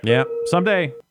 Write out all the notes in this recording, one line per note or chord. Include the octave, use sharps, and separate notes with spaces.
A#4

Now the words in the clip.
Yeah, someday.